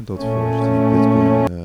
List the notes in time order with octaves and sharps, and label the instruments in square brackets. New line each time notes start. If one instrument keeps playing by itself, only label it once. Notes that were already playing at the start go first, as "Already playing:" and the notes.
[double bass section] A#2 A3 C#4